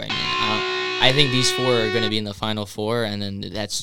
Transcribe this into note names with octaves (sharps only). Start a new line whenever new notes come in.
F#4 C6